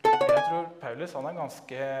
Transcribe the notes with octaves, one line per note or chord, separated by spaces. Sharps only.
A4
F#5
C#5
D5
G#5